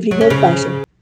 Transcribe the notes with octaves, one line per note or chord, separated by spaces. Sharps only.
F#3
C#4
C#3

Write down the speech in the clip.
primer paso,